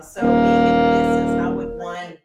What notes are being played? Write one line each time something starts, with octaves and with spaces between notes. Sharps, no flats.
D#1 A#3